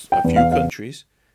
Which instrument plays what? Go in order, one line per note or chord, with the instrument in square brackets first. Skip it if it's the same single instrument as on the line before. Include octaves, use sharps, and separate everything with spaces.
[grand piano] G5
E2
F5
F5